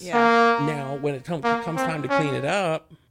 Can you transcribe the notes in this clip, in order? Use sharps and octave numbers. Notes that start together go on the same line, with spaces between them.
A#3
A#3
C4
C#4